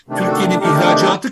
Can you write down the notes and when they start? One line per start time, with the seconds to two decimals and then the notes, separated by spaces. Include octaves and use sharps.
0.08 C3 D#3 A3 D4
0.26 F#4 A4
0.60 C3 D#3 A3 D4 G4 A#4
0.86 D#4 G4